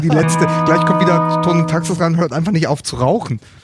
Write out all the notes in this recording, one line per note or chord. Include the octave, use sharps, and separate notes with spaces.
E3 B3 D#4